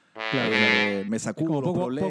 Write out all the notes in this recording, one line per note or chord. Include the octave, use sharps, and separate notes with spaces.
A2
B2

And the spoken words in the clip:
Claro, Eh, claro. Me Es sacudo los poco, problemas.